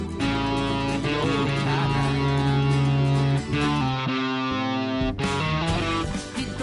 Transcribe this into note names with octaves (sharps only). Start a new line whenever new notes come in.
C#3
D3
C#3
C#3
C#3
D3
C3
C3
C#3
D#3
E3
F3
E3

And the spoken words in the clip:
みようかな。一